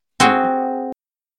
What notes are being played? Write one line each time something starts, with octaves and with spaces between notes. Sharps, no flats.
C4 F#4 G#4